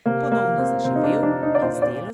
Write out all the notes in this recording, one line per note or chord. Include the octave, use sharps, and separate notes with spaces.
C3 A#3
A#3
F3
C4
C3 C4
D#4
D4
F3 D4
D#4
D5
A#2 C5
D5